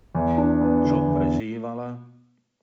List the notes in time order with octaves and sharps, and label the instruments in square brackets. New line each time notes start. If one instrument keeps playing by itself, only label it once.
[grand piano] E2
D4
B3
D3
E2